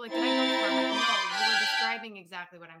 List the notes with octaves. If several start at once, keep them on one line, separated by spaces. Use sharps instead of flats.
C4 E4 A#5 A6
B5 C6 D6 D#6 G6 A6
G5 A5 F6 F#6 G#6 B6